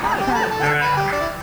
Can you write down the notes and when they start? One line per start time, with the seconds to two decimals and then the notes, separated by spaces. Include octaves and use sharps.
0.20 G4 G5
0.35 A4 A5
0.51 A4 A5
0.81 B4 B5
0.97 G4 G5
1.12 D4 D5
1.20 E4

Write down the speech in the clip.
All right?